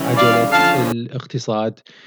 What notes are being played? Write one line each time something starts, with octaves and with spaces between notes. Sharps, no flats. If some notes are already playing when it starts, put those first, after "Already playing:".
Already playing: E3 G3 C#4
D5 F5
D3 F3 C#4 F5 A5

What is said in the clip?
عجلة الاقتصاد